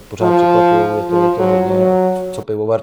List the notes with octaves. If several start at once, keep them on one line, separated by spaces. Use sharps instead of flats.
F3
F3
F#3
F#3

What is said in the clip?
pořád překvapují. Je to, je to hodně, co pivovar,